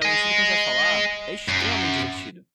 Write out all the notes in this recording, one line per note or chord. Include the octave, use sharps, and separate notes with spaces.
D#5 G#5
F#2